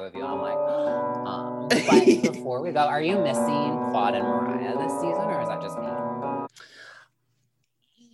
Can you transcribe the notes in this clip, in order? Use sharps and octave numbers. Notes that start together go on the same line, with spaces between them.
C3
C#3
D3
B2
A#2
B2
B2
B2
A#2
B2
C3
C#3
D3
E3
E3
D#3
A#2
B2
C#3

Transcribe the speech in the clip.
of you, I'm like, um. But before we go, are you missing Quad and Mariah this season, or is that just me?